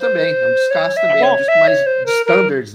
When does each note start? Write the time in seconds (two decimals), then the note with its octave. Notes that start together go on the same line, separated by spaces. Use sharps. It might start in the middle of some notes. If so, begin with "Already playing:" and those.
Already playing: C5
0.71 C#5
0.97 E5
1.23 C#5
1.48 E5
1.67 C#5
1.86 C5
2.06 A#4
2.26 A#4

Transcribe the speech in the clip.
também, é um descasso também, é, bom. um disco mais de standards,